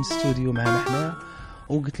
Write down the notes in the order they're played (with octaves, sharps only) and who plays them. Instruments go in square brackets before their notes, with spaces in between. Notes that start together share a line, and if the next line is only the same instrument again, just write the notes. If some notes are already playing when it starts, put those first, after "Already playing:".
Already playing: [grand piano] A#5 C#6
[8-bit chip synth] E4 E5
[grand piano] G6
[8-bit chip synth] F4 F5 [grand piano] C#6 F6
[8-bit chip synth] G4 G5
[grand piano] E6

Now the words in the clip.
استوديو معنا حنايا وقلت